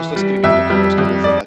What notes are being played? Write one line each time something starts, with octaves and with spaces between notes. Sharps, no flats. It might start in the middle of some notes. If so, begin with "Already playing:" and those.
Already playing: E3
G3
F2 E5
G3
F2
D5